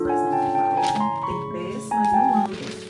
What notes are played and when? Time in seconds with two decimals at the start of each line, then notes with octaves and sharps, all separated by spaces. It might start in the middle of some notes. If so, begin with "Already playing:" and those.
Already playing: D4 F4 A4
0.09 F#5 G#5
0.32 G5 A5
0.55 G5 A5
0.77 G#5 A#5
1.00 A#5 C6
1.23 B5 C#6
1.91 G#5 A#5
2.05 G#5
2.14 G5 A5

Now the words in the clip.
mas não apalpam. Tem pés, mas não andam.